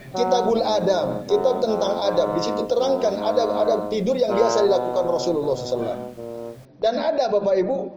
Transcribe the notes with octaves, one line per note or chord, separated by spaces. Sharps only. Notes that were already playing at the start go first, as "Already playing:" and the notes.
F#3
G#2
F#2
F2
G#2
F#2
G#2
A#2
B2
B2
A#2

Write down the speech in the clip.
Kitabul Adab, kitab tentang adab. Di situ terangkan ada ada tidur yang biasa dilakukan Rasulullah SAW. Dan ada Bapak Ibu